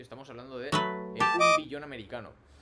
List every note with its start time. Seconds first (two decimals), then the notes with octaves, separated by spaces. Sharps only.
0.72 F#3 A3 B4
1.20 G4 A5
1.40 D#5 D6